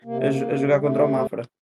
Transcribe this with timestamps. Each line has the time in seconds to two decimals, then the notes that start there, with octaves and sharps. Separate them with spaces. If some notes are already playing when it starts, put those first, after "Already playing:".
0.05 C3 A#3
0.17 A3
0.30 A#3
0.42 C3
0.69 G3
0.80 C3 A3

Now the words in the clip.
a, a jogar contra o Mafra.